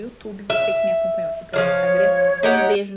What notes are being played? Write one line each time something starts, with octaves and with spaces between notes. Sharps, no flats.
E5
F3 F#3 C#5 F5
D#4 G4 F#5